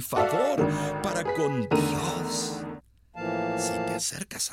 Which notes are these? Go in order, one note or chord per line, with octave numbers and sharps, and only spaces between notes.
F#4 A4 D5 E5 F5
G#1 D3 D#3
G#4 B4 B6
E2 D3 D#3 A3 A#5 D#7
A2 E3 F3 A#3 F5 A5